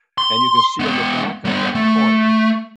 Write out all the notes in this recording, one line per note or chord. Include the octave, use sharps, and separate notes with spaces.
C6
G#3 B3
G3 B3
A3